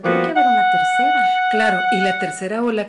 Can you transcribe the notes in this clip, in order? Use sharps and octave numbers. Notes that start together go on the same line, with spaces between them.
F3 G3 A#3 B3 F#4
F#5